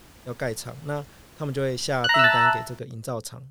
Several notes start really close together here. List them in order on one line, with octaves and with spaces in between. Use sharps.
F#6 A#5 E5 E6 A5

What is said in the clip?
要盖厂，那他们就会下订单给这个营造厂。